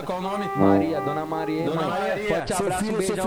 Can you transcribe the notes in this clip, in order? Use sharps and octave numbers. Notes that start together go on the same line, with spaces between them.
G4
G2
G4
G#4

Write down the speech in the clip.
ligado? Qual o nome? Maria, Dona Maria. Dona. Maria. Forte Seu abraço, filho- um seu beijão.